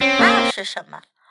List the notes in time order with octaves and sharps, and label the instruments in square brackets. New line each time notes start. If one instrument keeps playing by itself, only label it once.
[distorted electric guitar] C4 [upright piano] C#4
[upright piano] A#3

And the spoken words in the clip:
那是什么